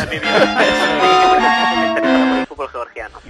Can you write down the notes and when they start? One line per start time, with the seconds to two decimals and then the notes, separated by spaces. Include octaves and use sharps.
0.24 G#2 F5 G#5
0.59 D4 F#4 C5 A6
1.00 F#4 F5 F#5 B5 C6 D#6
1.39 A#3 F#5 A5 A#5 C#6
1.74 E4 E5
2.04 E2 C4 C5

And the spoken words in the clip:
en mi bio. Eso Conseguí es. que mucha gente se interesara por el fútbol georgiano.